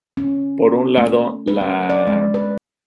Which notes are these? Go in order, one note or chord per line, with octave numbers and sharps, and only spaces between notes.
C#4
A3
B4
C#4
D5
G#3
B4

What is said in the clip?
por un lado, la...